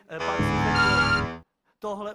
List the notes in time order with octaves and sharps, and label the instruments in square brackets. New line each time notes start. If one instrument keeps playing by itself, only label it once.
[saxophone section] E2
[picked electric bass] D1 G#2 D3
[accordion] F6